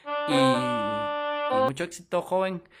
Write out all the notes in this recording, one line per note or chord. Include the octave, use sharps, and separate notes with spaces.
D4
E3 C4
D4
C4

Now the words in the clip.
Y, y mucho éxito, joven.